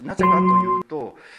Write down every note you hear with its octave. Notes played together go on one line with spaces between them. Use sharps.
F#3 C6